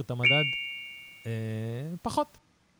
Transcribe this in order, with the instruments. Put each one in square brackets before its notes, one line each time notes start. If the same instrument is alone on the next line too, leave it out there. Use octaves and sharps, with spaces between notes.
[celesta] C#7 D7 F7